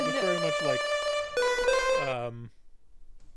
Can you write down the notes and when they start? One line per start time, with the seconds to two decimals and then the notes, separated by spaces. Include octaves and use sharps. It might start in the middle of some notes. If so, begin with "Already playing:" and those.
Already playing: D5
1.37 B4
1.68 C5